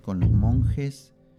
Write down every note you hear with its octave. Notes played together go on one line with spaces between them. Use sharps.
D#1 A1